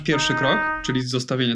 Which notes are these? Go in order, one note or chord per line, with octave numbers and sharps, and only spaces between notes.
D#4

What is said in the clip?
pierwszy krok, czyli zostawienie